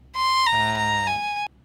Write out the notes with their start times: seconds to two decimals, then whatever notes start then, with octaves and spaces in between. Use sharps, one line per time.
0.16 C6
0.46 A#5
0.77 A#5
1.07 G#5